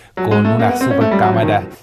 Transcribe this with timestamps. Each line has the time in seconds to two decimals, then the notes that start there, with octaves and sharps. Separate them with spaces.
0.17 F#3
0.31 G#3
0.45 A3
0.59 A#3
0.69 B3
0.81 C4
0.91 C#4
1.01 A3
1.11 G3
1.23 F#3
1.33 F3
1.43 D#3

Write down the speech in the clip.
con una super cámara.